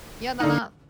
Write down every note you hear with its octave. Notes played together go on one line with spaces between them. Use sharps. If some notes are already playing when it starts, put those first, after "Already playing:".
D3 D#4